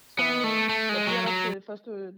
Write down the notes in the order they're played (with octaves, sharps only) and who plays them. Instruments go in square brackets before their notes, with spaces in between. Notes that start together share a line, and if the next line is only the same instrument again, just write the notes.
[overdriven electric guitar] B3
A3
A3
G#3
F#3
F#3